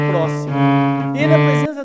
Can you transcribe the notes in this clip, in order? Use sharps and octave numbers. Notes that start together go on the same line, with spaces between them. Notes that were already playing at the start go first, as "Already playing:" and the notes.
Already playing: D3
C#3
D3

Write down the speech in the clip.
próximo? E ele apresenta